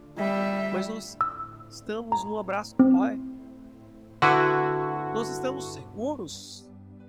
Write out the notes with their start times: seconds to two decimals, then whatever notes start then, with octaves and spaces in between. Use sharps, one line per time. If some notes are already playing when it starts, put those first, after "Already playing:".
0.17 G3 E5
1.21 E6
2.12 A#5
2.79 C4
4.22 D3 E4 F#4 B4